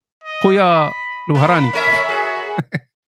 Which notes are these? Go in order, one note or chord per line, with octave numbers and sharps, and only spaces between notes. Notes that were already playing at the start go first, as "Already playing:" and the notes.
D#5
B5
A#3 B5
C#4 A#4 E5
F#4 G#4